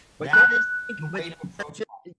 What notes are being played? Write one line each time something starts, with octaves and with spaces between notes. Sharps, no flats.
F#6